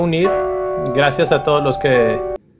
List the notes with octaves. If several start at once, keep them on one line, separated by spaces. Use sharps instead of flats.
F#4 D5 E5 F5
G5
F#4 G4 D5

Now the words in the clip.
unir, gracias a todos los que